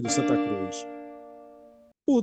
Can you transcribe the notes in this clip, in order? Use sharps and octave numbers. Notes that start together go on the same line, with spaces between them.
A#3 D4